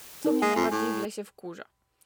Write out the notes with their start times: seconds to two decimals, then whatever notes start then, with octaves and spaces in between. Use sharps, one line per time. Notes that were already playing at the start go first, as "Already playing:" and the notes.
0.25 D#4 A#4
0.42 G#3 G#5
0.56 F2
0.71 A2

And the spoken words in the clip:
co mnie najbardziej w lesie wkurza.